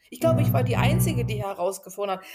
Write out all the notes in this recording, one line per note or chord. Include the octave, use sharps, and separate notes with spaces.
B1 A2 B3
B1 A2 G3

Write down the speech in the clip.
Ich glaube, ich war die Einzige, die herausgefunden hat.